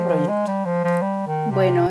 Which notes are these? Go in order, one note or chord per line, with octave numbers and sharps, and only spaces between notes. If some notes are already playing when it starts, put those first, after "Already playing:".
Already playing: F3
G#3
G3
F3
F3
G3
D#3
C3